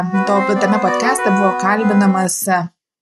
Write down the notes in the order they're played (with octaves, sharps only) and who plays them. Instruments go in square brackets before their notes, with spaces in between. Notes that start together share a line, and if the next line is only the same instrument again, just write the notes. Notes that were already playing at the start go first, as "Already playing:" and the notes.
Already playing: [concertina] F#4
B4
C4
C5
B3 D5
B4
C5
F#4 D5
A4
F#4 B4
B3
C4